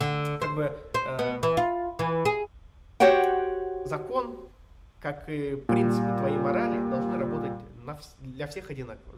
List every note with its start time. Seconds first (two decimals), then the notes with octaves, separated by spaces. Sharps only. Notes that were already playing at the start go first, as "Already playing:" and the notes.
0.01 D3
0.41 C5
0.94 C5
1.19 B3
1.43 E3
1.57 F4
1.99 E3
2.25 G#4
3.00 F#4 G4 C5 C#5 F#5 G5
5.69 A#2 G3